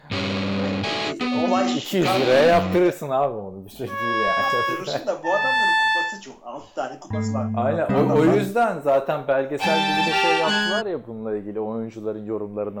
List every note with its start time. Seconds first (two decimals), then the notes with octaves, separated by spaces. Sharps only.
0.11 G2 G3 C#4
0.83 F#4 A4 D5 E5 G#5
1.21 B3
2.05 B3 D4 E4 G5
2.52 F#2
3.89 C#5
5.26 A5
7.10 G#2 A3
7.89 C3 G3 G#3 C#4
9.61 G3 G5 A5
10.08 G4 F6
10.47 G#3 F#6 G#6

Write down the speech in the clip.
Ee, Hayır, şimdi ödese- olay 200 Chicago- liraya yaptırırsın abi onu bir şey değil yani. Yaptırırsın da bu adamların kupası çok. 6 tane kupası var. Aynen o, o yüzden zaten belgesel gibi de şey yaptılar ya bununla ilgili oyuncuların yorumlarını